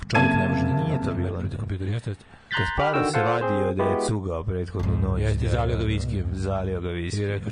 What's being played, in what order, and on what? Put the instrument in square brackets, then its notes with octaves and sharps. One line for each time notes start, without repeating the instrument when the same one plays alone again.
[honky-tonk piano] F#1 C3 A#3 A5 G#6 D#7
[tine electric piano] A#5 C6 F#6 G6 A6 B6
G4 B5 F6
D3 D#3 F#4 G5 E6
F4 A4 C5 F5 F#5
C4 G#4 C5
G#3 B3 E4 F#4 G4
[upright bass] C#2 G#2